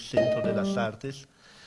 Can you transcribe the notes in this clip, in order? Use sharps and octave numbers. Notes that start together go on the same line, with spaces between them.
D#5
G3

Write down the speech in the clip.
Centro de las Artes